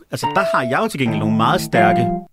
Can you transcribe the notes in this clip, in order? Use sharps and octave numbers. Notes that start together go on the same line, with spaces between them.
D3 A#5
E5
A2 D#3
F3 G3 F4 F5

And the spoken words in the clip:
altså, der har jeg jo til gengæld nogle meget stærke